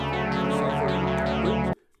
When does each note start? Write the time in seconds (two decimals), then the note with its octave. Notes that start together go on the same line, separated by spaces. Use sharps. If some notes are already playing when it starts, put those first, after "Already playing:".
Already playing: D2 C#3 A3
0.12 F#3
0.31 C#3
0.50 C#3
0.69 D2
0.88 F#3
1.07 C#3
1.26 F#3
1.45 F#3